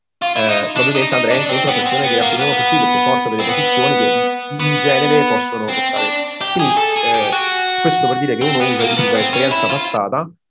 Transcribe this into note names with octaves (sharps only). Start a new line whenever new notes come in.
F4
E4
D#4
D4
D#4
D#4
D4
C4
B3
C4
B3
A#3
B3
C4
B3
B3
C4
D4
G4
G#4
A4
G#4
G4
F#4
C4
B3
A#3
B3
C4
C#4
E4
F4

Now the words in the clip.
eh, probabilmente andrei incontro a persone che accumulano sì perché forza delle posizioni che in genere possono portare. Quindi eh, questo per dire che uno usa, usa l'esperienza passata